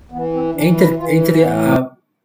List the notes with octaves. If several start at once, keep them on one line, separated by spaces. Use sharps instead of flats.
E3 B3
C4
E3 D4
E4
E3 F4
E4
A2 B3